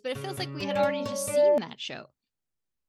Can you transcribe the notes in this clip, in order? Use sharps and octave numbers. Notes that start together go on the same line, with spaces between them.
C#3
C#3
G3
D4
C#4
C#4
D4